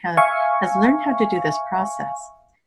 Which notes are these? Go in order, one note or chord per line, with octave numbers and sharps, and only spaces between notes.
E5 F5 G#5 C#6